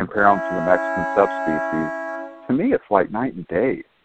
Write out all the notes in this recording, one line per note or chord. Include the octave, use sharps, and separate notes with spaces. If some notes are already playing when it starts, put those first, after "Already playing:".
C#4 E4